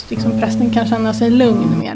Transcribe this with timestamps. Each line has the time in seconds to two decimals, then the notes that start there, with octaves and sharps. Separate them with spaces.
0.17 A2
1.45 A#2
1.62 E3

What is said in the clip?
liksom prästen kan känna sig lugn med